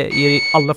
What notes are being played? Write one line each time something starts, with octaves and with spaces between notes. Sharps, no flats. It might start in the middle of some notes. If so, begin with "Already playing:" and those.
C#7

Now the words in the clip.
i alle